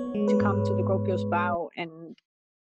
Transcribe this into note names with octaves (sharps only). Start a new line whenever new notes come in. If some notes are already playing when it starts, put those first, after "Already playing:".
Already playing: B3 C#5
G#3
B4
G#2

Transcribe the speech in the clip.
to come to the Gropius Bau and